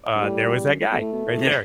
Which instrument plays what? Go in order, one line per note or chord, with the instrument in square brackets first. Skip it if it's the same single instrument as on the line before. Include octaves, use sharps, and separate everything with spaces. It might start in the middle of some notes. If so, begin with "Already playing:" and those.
[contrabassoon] G2
[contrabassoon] A2 [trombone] G3
[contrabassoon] E2
F#2
A2
[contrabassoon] B2 [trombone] A3
[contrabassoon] A2
B2
A2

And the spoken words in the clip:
Uh, there was that guy right Yeah. there.